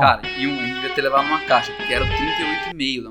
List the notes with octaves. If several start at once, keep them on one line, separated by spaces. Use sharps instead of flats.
F#4
G4
G#4
G#4
G#4
A4
G#4
G4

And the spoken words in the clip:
Cara, e um, a gente devia ter levado numa caixa, porque era o 38,5 da